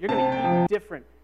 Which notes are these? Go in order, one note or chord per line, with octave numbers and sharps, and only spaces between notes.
C3 A5
G5
F3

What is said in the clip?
You're going to eat different.